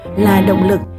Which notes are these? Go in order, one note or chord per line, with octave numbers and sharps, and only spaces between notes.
G2 A#2 D#4 G#5